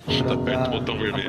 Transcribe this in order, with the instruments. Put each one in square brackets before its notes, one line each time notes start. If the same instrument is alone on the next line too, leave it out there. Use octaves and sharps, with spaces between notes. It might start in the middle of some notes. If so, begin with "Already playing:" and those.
[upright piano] F#1 E2 B2